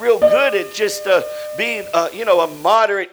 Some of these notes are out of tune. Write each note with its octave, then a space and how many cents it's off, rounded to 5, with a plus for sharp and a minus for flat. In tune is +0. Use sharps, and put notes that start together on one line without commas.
D5 +45